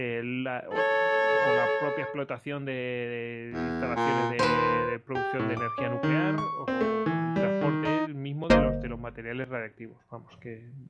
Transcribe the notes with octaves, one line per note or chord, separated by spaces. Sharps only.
A4 C#5
E2
A#2
D#2 B4 C5
G4
A2
D6
C#4
D#3
C#6
C4
A3
E3
G3
D#3
D#4
G1 A#3 C5 D#5